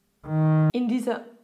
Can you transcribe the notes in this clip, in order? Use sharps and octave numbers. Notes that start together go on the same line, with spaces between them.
D#3